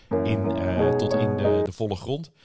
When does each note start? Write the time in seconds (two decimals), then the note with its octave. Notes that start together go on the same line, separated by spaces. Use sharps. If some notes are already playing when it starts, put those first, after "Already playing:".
0.11 F#2 E3 A#3
0.44 F#2 E3 A#3
0.77 B2 G#3 D#4 G#4 C#5
1.11 B2 G#3 D#4 G#4 C#5
1.43 G#3 D#4 G#4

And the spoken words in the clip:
in, eh, tot in de, de volle grond.